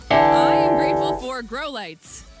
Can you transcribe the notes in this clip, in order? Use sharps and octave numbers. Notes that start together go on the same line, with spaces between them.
D3 E3 G4